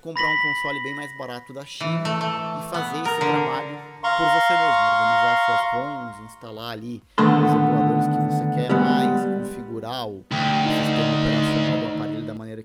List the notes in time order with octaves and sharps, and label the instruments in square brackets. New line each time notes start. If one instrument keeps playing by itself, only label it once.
[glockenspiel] B5 A#6 B6 F#7
[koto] E3
A3
A3
B3
A#4
D3
[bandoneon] F5 A#5 C6 C#6
[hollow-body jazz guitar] D3 D#3 A3 B3 A4 C6
G3 G#3 B3
[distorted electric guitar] D2 [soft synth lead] G5
[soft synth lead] D#4